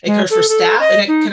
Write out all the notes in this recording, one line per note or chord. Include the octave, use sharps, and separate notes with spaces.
G#3
A4
A4
D#5
D#4